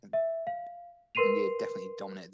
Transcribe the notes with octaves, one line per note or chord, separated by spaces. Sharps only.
E5
F5
A#4 B4 C6 C7 D#7 F7